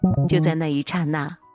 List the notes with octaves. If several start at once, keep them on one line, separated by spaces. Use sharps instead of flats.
F#3
A2
C#3
F3
D#3